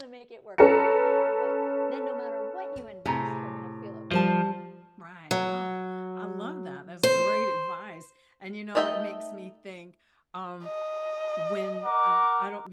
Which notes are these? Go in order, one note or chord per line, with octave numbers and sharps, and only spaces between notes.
C#4 A4 B4 A#5 C#7
A2 C3 G#4 A#5
F3 G3 C5 A5
F#3
C5
A3 D#4 D#5 E5 G5
D#5
A#4 F#5 D6